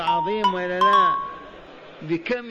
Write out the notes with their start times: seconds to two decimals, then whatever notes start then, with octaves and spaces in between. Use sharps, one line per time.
0.07 A#5
0.44 B5
0.81 C6
0.93 C#6